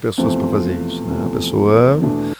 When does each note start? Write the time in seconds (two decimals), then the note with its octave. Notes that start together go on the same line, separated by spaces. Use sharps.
0.18 E2 C3 F3 A3 C4
1.10 E2 C3 F3 A3
2.02 E2 B2 A3 D4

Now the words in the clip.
pessoas para fazer isso, né? A pessoa